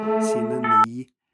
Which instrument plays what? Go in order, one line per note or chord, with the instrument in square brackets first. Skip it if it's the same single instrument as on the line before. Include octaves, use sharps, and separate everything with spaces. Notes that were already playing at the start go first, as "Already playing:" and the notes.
Already playing: [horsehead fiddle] A3
[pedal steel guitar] A4